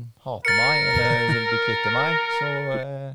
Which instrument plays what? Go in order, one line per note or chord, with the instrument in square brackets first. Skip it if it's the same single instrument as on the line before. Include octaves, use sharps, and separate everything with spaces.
[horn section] A#4 [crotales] A6 C#7